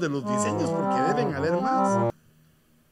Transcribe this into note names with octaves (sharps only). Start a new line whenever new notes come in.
G#3
G#2
E3
G3
C4
D3
C#3
F#2
F3
C4
G3
A#2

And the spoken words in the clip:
de los diseños, porque deben haber más.